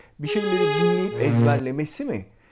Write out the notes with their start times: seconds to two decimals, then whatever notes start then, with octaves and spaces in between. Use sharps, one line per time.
0.23 G#4
1.09 A#2